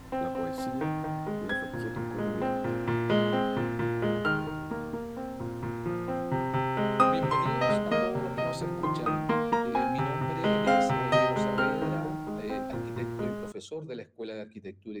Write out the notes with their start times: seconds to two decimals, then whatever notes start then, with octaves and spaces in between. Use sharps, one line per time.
0.12 C4
0.35 C4
0.58 C4
0.81 D#3
1.04 D#3
1.27 G#3
1.49 C4 G#6
1.73 A#2
1.96 A#2
2.18 G#3
2.41 C4
2.64 A#2
2.87 A#2
3.10 G#3
3.33 C4
3.57 A#2
3.79 A#2
4.02 G#3
4.25 D#3 F6
4.47 D#3
4.71 A#3
4.93 A#3
5.17 C4
5.40 A#2
5.63 A#2
5.86 F3
6.08 C4
6.31 C3
6.54 C3
6.77 G#3
7.00 C4 D#6
7.23 C3
7.31 C6
7.45 C3
7.61 D#5
7.69 G#3
7.91 A#3 D#5
8.15 C3
8.37 C3 D#5
8.61 F3
8.83 D#3 C6
9.06 D#3 D#6
9.29 A#3 C6
9.52 A#3 A#5
9.75 C4 G#5
9.98 C3
10.21 C3
10.44 G#3
10.66 C4 F5
10.89 C3
11.12 C3 D#5
11.36 G#3
11.58 C4 F6
11.82 D#3
12.04 D#3
12.27 G#3
12.50 C4
12.73 A#2
12.96 A#2
13.19 G#3